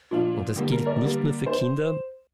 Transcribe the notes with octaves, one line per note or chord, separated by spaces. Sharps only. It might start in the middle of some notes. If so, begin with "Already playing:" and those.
A#2 F3 D4 F4
D3 G3 A#3 G4
A#4
A#4 D5
D3 G3 A#3
C5